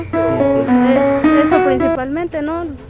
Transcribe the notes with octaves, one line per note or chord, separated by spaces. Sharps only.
E4
C#4
B3
C#4
D#4
F#4
E4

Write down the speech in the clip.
Eh, eso principalmente, ¿no?